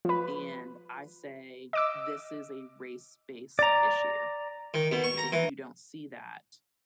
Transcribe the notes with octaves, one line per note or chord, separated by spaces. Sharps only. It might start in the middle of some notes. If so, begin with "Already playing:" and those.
F3 B4
D#5 D6 E6
D5 A#5
D#3
B2
C#6
A#5
E3